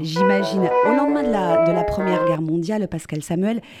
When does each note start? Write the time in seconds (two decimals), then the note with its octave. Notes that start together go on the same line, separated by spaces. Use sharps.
0.16 B4
0.39 A2
0.56 B2
0.71 B4
0.85 D4
1.08 D3
1.49 E4
1.70 G#3
1.99 D#3
2.12 C5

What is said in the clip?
J'imagine. Au lendemain de la, de la Première Guerre mondiale, Pascal Samuel,